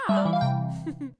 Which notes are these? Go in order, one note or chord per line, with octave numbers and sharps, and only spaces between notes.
G3 E5
D5
E3 E5
F5
C3 G5